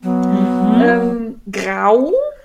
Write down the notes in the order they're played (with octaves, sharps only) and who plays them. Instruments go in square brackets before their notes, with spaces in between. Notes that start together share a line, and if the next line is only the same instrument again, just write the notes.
[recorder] F#3 [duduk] B3